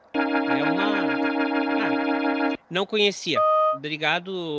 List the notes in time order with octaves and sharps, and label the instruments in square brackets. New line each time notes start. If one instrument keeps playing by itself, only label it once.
[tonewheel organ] C#4 D#4 A#4 F5 G#5
[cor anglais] D#5